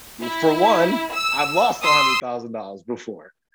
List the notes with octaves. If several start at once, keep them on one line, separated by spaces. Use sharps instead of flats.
E4
E6
C6 D#6 E6